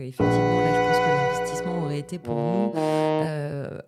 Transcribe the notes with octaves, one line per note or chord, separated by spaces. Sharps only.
A#1 B4 F#5
A#2
D#3